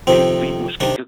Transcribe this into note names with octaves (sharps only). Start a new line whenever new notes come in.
F2 C3 D#3 C4
C3 D#3 D4